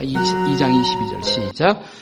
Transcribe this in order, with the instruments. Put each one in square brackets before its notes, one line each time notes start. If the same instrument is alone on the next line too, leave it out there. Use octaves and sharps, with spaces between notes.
[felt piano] F#3 F#6 [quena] A#5
[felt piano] G#2 C5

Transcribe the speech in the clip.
2장 22절 시작.